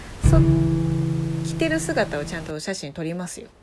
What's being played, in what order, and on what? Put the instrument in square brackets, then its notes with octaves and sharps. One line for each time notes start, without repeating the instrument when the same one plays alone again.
[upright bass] C#3 E3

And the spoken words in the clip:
そ着てる姿をちゃんと写真撮りますよ。